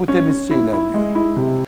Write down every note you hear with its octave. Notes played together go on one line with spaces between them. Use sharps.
C#4
C#4
E4
E4
G#3
E4
C3